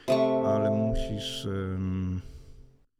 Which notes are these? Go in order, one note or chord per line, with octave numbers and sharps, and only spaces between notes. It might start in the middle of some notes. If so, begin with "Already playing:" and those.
C3 A3 C#6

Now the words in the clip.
ale musisz em,